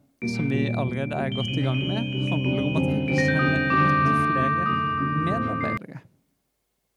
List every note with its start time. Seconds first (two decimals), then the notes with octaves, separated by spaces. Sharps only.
0.22 A#2 G3 A#3 D7
0.54 A#2 G3 A#3
0.86 A#2 G3 A#3
1.17 A#2 G3 A#3
1.32 G7
1.40 F#7
1.48 C3 G3 D4 D#7
1.74 D#7
1.81 C3 G3 D4 F#7
2.12 C3 G3 D4 F#7
2.27 D#7
2.44 C3 G3 D4 D#7
2.76 F#2 D3 G3 C4
3.08 F#2 D3 G3 C4 D7
3.18 A#6
3.28 G6
3.39 F#2 D3 G3 C4 D#6
3.70 F#2 D3 G3 C4 D6
4.02 F#2 D3 A3
4.34 F#2 D3 A3
4.66 F#2 D3 A3 D#6
4.98 F#2 D3 A3 D#6
5.30 A2 A3 C4 D#4
5.61 A2 A3 C7